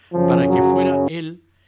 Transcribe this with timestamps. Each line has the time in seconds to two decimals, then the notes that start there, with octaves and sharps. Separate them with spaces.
0.12 F#2 C#3 F3
0.49 F#3